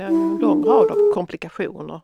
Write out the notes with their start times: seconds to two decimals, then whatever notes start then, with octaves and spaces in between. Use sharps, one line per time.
0.08 E4
0.39 D4
0.63 A4
0.94 G#4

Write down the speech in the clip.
en lång rad av komplikationer,